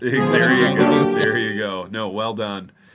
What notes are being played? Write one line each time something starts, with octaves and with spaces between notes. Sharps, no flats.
F3 G#3 B3 G#4
G3 C4 F#4
D3 F#3 A#3 D4 G4